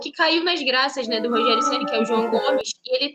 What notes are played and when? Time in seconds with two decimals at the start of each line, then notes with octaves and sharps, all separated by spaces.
1.05 D#4 B4 E5
1.30 C#4 D4 D#6 E6
1.82 D5 G5
2.07 F4 A#4 F5 A5
2.31 G#4 B4 C5 D5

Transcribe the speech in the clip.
que caiu nas graças né, do Rogério Senna, que é o João Gomes, e ele